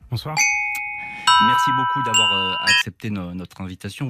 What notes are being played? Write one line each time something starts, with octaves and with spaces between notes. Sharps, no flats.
G#5 C7 C#7 D#7
B5 E6 G6 F#7
F7 F#7
G#6 A#6 D#7 E7 G7